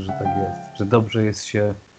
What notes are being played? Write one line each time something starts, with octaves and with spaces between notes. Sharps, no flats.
C#3 E5 F#5
F3 F5 G5